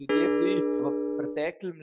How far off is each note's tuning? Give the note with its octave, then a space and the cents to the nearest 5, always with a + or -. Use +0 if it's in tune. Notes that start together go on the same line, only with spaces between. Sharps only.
D4 +15 G#4 +0 B4 -45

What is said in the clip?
ljudje bili v preteklem